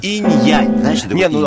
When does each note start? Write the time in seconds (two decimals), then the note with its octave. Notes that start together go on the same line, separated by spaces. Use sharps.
0.24 G#3 A3 B3 G4 C5 C#5